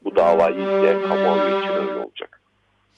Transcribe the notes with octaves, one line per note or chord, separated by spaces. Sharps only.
G3
G3
G3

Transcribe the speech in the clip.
Bu davayı izleyen kamuoyu için öyle olacak.